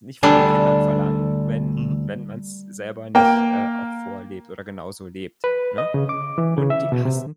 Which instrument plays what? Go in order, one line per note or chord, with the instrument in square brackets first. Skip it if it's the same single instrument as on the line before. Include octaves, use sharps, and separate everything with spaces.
[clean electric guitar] D2 A4 G#5 [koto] G3 D4
[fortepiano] A#3 G5
[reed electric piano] B4
D#5
C#3
D6
E3
C#3
E5
B2
C3